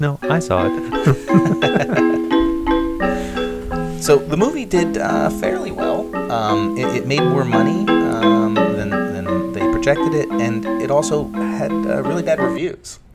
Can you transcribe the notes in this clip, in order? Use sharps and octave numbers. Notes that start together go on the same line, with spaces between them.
B3 F#4 C#5
B3 E4 B4
C#4 G#4 B4
B3 E4 C#5
B3 G#4 B4
B3 E4 G#4
C#4 E4 B4
C#4 E4 B4
F#3 B3 G#4 C#5
B3 G#4 B4
E3 B3 G#4
B3 G#4 C#5
C#4 G#4 B4
G#3 C#4 E4 B4
G#3 B3 E4 G#4
B3 F#4 C#5
B3 E4 G#4 B4
F#3 C#4 G#4
G#3 E4 B4
F#3 C#4 G#4 B4
E3 B3 F#4 B4
G#3 B3 E4 B4
B3 E4 G#4 B4
G#3 E4 B4
F#3 C#4 G#4 C#5
F#3 B3 G#4
F#3 E4 C#5
B3 E4 C#5
C#4 E4 B4
G#3 E4 B4
B3 E4 C#5
G#3 B3 E4
G#3 E4 B4
G#3 E4 B4
F#3 C#4 G#4 C#5
F#3 C#4 E4 C#5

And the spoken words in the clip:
no, I saw it. So the movie did uh, fairly well. Um, it, it made more money um, than than they projected it, and it also had uh, really bad reviews.